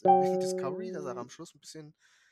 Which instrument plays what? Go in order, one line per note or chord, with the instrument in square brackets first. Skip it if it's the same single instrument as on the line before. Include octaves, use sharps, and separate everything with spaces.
[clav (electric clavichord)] F#3 G5